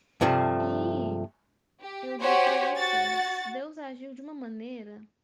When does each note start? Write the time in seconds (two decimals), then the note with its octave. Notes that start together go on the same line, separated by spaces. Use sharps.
0.21 G2 C3 F3 A3
1.81 G4
2.20 F#4 G4 C5 C#5 F#5 G#5
2.77 F#4 F#5 A6